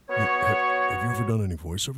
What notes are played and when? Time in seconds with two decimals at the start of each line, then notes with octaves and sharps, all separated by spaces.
0.09 B3 F#4 C#5